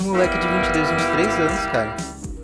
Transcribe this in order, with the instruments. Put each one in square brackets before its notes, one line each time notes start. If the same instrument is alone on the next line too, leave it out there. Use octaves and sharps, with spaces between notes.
[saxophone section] G3 A#3 [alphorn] B3 [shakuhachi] E4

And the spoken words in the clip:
moleques de 22, 23 anos, cara.